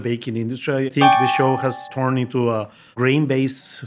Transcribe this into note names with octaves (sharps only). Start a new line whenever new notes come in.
D5 G5 G#5 C#6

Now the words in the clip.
baking industry. I think the show has turned into a grain-based